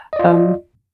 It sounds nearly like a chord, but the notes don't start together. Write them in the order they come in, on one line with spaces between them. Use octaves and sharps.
D#5 D5 F4